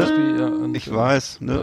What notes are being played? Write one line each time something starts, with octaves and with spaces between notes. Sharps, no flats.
D#4